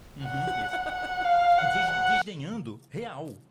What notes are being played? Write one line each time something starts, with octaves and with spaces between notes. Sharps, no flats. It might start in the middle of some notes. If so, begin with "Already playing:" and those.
F#5
F#5
F5
F#5
F#5